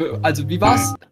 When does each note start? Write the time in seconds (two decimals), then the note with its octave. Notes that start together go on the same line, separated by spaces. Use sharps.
0.11 G#2
0.64 F#2 A#2 C#4 D#6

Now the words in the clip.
Also wie war's?